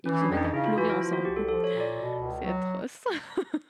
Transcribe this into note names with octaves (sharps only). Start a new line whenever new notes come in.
E3 C#4
D4
F2
D#4
C#3 E4
F4
E3 F#4
E4
F3 F4
F#4
C2 G4
A4
F3 A4
C#5
A#2
D5
B2
C#2
F#3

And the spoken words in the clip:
Et ils se mettent à pleurer ensemble. C'est atroce.